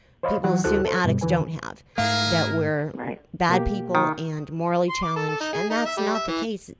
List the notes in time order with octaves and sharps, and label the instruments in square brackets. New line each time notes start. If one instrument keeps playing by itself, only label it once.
[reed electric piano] C5 C#5 D#5 F5 B5
E3 F#3 F#5
D2 E4 F#4 A4 C5 F#6
A4 C5
G2 B2 G3
E2 D3 E3 B4 G#5
[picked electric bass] G#2 A3 [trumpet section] E4 G#4 [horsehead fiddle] A#4 [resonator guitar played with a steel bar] F5
[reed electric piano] B2 A#3 G4
[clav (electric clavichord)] D#3
[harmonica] C6
D6
A4
A4
D#4
G#4
D#4
E5
G3
E5
E3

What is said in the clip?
people assume addicts don't have that we're right. bad people and morally challenged and that's not the case.